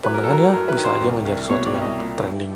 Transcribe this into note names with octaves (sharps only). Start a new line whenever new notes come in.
F#3 B4
A#4
A4
F#3 A#4
F#2 A#4
B4
D#3
C5
C2
C2
B2 C#5
D5
C2
D#5
A#2